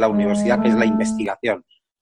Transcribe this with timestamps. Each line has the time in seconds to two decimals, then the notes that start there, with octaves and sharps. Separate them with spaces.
0.11 G#3
0.54 A3